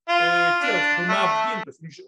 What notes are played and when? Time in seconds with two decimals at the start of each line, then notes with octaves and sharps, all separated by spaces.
0.09 F4
0.62 D4
1.09 A3